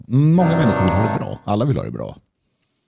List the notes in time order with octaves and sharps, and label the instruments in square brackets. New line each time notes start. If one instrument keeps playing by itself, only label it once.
[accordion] G2 C3 D#3 F#3 D4 D#4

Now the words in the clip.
Många människor vill ha det bra. Alla vill ha det bra.